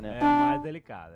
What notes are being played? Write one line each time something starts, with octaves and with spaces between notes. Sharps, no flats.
D4